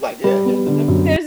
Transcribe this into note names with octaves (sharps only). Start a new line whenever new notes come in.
G3
B3
D3
F#2